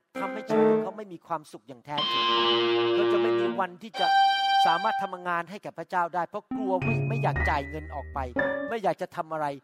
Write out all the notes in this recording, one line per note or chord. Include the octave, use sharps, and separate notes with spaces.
C4
D#3 A3
A#2 C6
G5
C4
A#1 C#3 D#7
D#2 A#6 B6
C#4 C#5 D5 A6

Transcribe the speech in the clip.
ทำให้ชีวิตของเขาไม่มีความสุขอย่างแท้จริงเขาจะไม่มีวันที่จะสามารถทำงานให้แก่พระเจ้าได้ เพราะกลัวไม่ไม่อยากจ่ายเงินออกไปไม่อยากจะทำอะไร